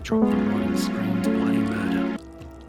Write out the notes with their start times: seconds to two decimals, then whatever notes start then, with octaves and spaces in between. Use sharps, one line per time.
0.12 A3
0.21 F#3 G#3 B3 C#4 F4
1.25 A3 C#4